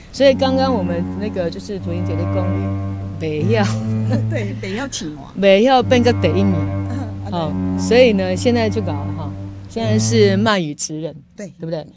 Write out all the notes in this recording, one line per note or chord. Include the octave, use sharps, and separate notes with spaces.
F#2
G2
A2
A2
G2
F#2
G2
A2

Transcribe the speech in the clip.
所以刚刚我们那个就是竹英姐的功力，没要，对，没要起嘛，没要变个第一名，好，所以呢，现在就搞哈。现在是鳗鱼职人，对对不对？